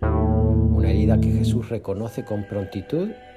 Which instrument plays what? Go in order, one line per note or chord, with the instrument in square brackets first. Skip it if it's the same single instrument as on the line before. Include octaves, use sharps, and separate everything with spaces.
[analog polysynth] D#2 A2